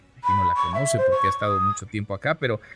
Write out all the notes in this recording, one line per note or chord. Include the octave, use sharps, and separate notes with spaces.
B5
C#6
E5
C5
C#6
D#6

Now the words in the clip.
no la conoce porque ha estado mucho tiempo acá, pero